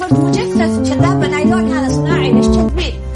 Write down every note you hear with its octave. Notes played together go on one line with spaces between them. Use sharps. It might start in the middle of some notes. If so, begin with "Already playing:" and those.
C#3
F#3
A3
C4
C#3
F#3
A3
C4
D3
F#3
A3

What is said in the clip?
ورد مجفف. كذابة نايلون هذا صناعي. ليش تكذبين